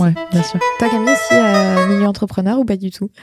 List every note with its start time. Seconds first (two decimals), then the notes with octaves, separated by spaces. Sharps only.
0.16 E4
0.39 A4
0.61 B4
0.85 A4
1.07 E5
1.30 E5
1.54 D#5
1.77 C#5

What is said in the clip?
Ouais, bien sûr. Toi, Camille, aussi milieu entrepreneur ou pas du tout?